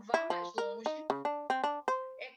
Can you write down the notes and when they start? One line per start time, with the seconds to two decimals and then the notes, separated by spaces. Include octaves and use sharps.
0.14 E4
0.30 F3
0.58 A#4
0.86 D#4
1.10 C#3
1.25 D4
1.50 C4
1.64 D4
1.88 C5